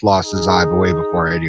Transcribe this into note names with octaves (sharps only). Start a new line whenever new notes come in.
D#4 G#4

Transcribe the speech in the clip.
lost his eye way before any